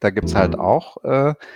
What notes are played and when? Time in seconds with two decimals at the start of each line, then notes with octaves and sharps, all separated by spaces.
0.22 E2 F#3 A3 E4
0.38 E2